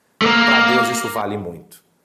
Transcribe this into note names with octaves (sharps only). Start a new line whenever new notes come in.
A3
A#3